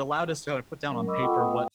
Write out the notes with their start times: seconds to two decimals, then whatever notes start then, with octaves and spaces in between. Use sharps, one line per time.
0.88 F#3 G#3 C#4 A#4
1.07 D#5 B5 C#6 D6 E6
1.21 F4 A4 F#5 G5 B5 C#6
1.35 A3 B3 B4 D#5 G5 D#6
1.51 F5